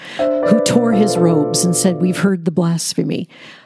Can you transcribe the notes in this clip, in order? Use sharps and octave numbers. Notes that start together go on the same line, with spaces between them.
D4 C5 E5
D4 B4 D5
B2
B2 F4 A4
B4
D4 F4 A4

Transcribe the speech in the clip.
who tore his robes and said, We've heard the blasphemy